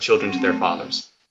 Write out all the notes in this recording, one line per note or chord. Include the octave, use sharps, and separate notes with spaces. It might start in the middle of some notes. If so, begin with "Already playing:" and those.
C#4
F#3
C4
A3